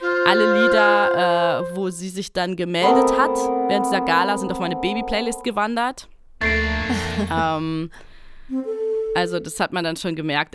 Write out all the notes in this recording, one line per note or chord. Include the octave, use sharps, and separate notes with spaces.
F4 C5
A3 B3 C4 A#4
D2 A3 A#3 D4 A6 C7 D7
F2
C4
A4